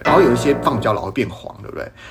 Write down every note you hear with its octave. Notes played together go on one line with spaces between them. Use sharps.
A#1 F#3 A3 D4 B4 E5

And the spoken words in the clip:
然后有一些放比较老会变黄，对不对？